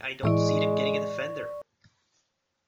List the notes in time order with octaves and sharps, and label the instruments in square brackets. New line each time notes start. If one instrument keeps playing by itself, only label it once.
[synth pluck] A2 E3 E4 [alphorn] G#3 [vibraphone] D5 C#6